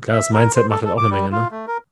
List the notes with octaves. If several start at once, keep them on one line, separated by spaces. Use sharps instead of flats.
E5
A#4
C5
A4
A4
D6
G3
F4
A3
A#4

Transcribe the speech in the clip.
klar, das Mindset macht halt auch eine Menge, ne?